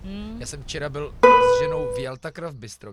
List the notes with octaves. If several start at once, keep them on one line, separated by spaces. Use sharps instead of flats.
B4